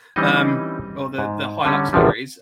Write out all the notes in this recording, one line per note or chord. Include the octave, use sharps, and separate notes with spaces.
E3 G3 C4 C#4 D#4 D#5
G#2
D3 G3 C#4
G#1 E2 C3 F3 G3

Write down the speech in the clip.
um, or the the Hilux, whatever it is.